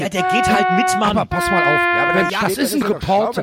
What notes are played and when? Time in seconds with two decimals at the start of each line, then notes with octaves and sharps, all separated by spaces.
0.18 F#4
1.33 F4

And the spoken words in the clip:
Ja, der geht halt mit, Mann. Aber pass mal auf. Ja, aber Wenn, dann das ist ein Reporter.